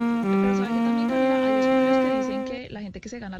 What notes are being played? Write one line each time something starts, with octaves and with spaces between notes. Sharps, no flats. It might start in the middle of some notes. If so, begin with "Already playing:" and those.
Already playing: A#3
G3
A#3
C4